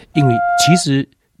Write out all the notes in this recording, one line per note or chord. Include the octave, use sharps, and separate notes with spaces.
F5